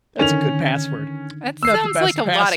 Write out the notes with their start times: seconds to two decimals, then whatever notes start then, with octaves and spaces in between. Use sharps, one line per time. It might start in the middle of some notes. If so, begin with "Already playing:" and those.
0.19 D3 D#3 C#4 F7
1.63 E6 C7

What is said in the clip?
That's a good password. That Not sounds like a lot